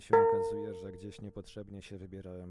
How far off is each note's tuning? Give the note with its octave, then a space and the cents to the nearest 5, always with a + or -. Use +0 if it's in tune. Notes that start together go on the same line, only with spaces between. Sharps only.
A#4 -35